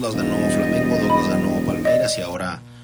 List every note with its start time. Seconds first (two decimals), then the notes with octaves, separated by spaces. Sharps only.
0.14 E1 G3 D#5
1.10 B5
1.85 D5 D#5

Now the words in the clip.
las ganó Flamengo, dos las ganó Palmeiras y ahora